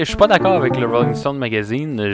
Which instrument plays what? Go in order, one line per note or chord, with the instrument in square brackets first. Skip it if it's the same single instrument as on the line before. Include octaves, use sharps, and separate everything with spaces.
[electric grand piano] A3
D4
[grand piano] A#2 [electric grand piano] D4
[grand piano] A#2 [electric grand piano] D4
[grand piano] C3 [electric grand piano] D4
[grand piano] A#2 [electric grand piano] A#3
[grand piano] D3 [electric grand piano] A3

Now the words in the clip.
Je suis pas d'accord avec le Rolling Stone Magazine.